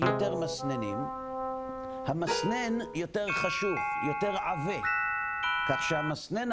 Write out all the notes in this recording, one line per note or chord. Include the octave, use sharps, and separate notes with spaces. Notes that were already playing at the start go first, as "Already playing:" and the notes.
C3 G#3
E3
C4
G#4 A#4 B4 A#5
C#6 F6 G6 C#7 D#7 E7
G#5 C7
E6 F#6 A#6 B6 E7
B5 E6 F#6 D7 G7